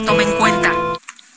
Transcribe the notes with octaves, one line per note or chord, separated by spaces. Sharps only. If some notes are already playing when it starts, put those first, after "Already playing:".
Already playing: A3
E3
F4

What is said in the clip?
toma en cuenta.